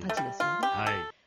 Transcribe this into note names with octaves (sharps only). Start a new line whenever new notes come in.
A3
G3
F4
G4
A4